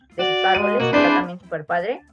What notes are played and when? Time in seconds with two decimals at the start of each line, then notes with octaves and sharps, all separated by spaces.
0.19 F#4 D5
0.55 G#3 D#7
0.80 B2 A#3 F#4
0.93 C4 D4 E4 G#4 B4 C5 D5 B5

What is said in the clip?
sus árboles, está también súper padre.